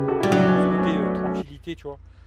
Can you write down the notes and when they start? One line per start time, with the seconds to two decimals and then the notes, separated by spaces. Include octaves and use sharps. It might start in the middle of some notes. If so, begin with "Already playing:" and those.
Already playing: C#3 G4 B4
0.08 F#4 A4
0.20 G3 E4
0.32 F#3 D4 F#4
0.48 C#4
0.55 B3 D4
0.78 A3 C#4
1.02 B3 D4
1.25 A3 C#4